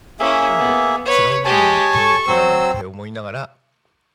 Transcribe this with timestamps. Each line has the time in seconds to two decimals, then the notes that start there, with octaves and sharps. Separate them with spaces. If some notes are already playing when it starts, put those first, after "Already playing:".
0.20 A#3 C#4 E4 G#4 E5
0.58 B3
1.05 B4 C#5
1.45 G#3 G4 C#5 G#5 A5
1.93 A4 C#6
2.27 F#3 C4 C5 E6